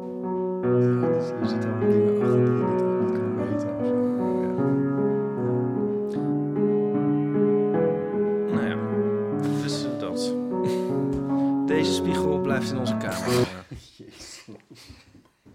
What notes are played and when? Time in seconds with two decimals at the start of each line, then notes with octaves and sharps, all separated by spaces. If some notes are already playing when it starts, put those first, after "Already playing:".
Already playing: F#3 B3
0.23 F#3
0.63 B2
1.03 E3
1.42 A2
1.81 G#3
2.21 B2
2.61 F#3
3.00 A2
3.39 D4
3.79 B3
4.19 F#3
4.58 C#3
4.97 G#3
5.37 B2
5.76 G#3
6.16 D3
6.56 G#3
6.94 D3
7.34 G#3
7.74 E3
8.13 G#3
8.52 A2
8.92 G#3
9.32 D3
9.71 D4
10.11 B3
10.51 F#3
10.89 C#3
11.29 C#4
11.69 F#3
12.08 F#3
12.48 A2
12.87 A3
13.26 B2